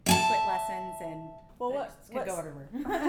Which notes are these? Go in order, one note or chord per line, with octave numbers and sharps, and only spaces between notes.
E5 G#5 A5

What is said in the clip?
quit lessons and Well, what- could go everywhere.